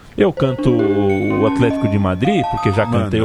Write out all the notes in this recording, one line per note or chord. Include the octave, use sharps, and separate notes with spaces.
C5
D4
G4
C#7
C#4
A5
D#5
F5
A5
D#6
A#5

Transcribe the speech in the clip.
Eu canto o Atlético de Madrid, porque já cantei Manda.